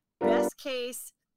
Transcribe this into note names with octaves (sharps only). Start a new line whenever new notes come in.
G3 B3 D4 F4 A#4